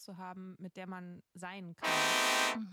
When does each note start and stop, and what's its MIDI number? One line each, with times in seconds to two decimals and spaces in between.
1.83 2.52 56
1.83 2.52 57
1.83 2.52 59
1.83 2.52 60
1.83 2.52 63
1.83 2.52 67